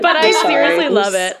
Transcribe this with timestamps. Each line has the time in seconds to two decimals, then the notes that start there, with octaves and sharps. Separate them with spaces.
0.22 A4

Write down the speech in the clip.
But I I'm sorry. seriously love it.